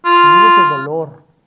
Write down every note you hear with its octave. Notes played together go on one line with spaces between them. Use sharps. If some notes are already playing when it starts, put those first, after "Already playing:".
F4